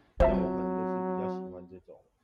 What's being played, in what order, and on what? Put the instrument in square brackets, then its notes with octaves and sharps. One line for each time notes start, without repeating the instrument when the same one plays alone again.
[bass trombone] F#3 [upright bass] C4 F4 [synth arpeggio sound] C5 E5 A5